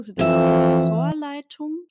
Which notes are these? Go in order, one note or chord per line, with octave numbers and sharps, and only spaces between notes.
F2 E3 E5